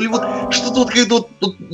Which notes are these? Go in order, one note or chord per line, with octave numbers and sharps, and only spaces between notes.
C3 G3 G#3 B3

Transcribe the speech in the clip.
ли вот что-то вот какое-то вот, вот